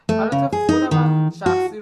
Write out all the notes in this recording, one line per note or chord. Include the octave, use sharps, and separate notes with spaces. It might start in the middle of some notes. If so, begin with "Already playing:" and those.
A3
C#3
G#4
D#4
D#3
F#4